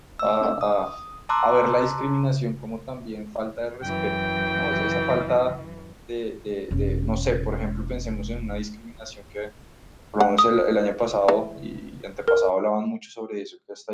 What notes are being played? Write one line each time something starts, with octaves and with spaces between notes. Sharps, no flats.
E6
D#6
A5 A#5 C6 D6 E6 F#6
F#2 E3 G5
E1 C#4
F#5
D#6
E3
A#4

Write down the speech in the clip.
a, a, ver la discriminación como también falta de respeto, ¿no? Esa falta de, de, no sé, por ejemplo, pensemos en una discriminación que por lo menos el, año pasado y antepasado hablaban mucho sobre eso, que es esta